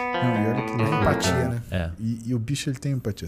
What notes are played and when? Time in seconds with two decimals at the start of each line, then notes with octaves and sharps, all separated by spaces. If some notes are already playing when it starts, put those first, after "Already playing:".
Already playing: B3
0.14 F3
0.36 G#2
0.58 A2
0.79 A2
0.92 B3
1.02 F2 A#3
1.23 C3 A3